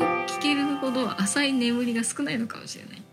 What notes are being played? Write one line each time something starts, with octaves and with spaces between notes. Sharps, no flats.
F3 G4